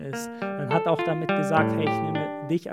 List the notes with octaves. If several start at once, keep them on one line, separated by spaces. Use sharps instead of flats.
A#3
G3
A4
F4
G3
A2
G4
D4